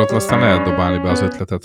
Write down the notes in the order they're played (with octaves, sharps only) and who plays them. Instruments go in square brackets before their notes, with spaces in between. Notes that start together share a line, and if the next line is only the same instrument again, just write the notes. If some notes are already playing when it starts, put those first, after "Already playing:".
Already playing: [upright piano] C#5
[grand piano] G3
G2
C#4
C#4
C#4
B3